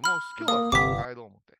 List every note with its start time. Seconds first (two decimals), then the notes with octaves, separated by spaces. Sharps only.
0.04 B5 F6
0.48 A#3 D#6
0.72 G1 C3 D6 B6